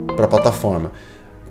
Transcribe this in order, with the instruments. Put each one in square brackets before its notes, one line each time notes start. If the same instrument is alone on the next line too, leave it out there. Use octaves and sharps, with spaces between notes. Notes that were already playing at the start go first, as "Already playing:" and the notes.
Already playing: [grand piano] E3 A#3 E4
[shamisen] C5
[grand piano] A#4
[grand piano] A#3 [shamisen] D5